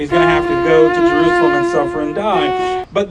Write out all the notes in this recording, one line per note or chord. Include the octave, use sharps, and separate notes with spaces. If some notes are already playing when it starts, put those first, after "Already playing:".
F4
F4
F#4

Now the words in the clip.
he's going to have to go to Jerusalem and suffer and die. But